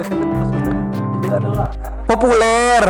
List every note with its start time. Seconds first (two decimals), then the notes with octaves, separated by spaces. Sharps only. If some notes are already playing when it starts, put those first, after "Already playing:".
Already playing: G3
0.11 D2 E4
0.31 C3 G3
0.52 D2 D4
0.72 C3 G3
0.92 A2 C4
1.13 G3
1.33 A2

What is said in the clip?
SMP tuh Pasundan. Populer,